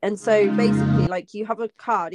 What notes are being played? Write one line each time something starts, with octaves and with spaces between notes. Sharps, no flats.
C#3 G#3 D#4 F4
F2 C#3 A#3 D#4